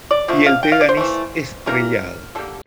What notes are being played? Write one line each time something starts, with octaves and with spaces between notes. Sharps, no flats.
D5
D3 F3 A3
F5
G5
F5
D5
C5
E3 A3
E3 G3 A#3 A#4
D3 G3 A#3 A4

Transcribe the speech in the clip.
y el té de anís estrellado.